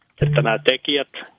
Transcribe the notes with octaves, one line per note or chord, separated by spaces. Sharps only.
D3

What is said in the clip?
että nämä tekijät